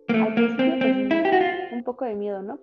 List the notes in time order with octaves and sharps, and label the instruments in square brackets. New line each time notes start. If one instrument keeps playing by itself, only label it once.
[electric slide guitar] A#3
A3
A#3
C4
C4
E4
G4
F#4
F4